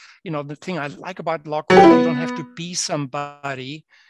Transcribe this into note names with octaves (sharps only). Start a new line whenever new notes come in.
F#3
G4
E4
B3